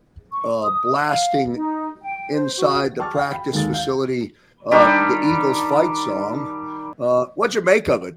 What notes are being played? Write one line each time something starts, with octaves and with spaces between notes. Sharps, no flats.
C#6
D#6
F5
D#4
G5
C5
F#4
G5 A5 C#6 D6 F6 A6
F5 G5
G5 B5
D#2 D#3 G#3 A4 A6
F5 G6
D#3 G3 D4 G4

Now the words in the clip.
uh, blasting inside the practice facility uh, the Eagles fight song. Uh, what'd you make of it?